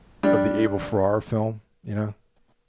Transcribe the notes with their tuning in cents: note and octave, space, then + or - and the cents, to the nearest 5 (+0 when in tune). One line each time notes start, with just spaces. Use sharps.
G3 +0 D4 -5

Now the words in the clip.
of the Abel Ferrara film, you know?